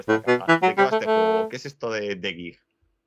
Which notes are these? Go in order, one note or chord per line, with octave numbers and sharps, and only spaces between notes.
A2
B2
E3
F#3
G3
A3
A3